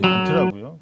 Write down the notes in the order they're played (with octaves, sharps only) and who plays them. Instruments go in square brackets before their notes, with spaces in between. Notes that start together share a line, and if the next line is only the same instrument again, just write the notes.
[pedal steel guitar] F#3